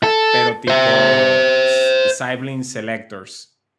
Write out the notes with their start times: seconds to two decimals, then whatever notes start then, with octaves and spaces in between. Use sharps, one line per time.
0.03 A4
0.68 C5 E5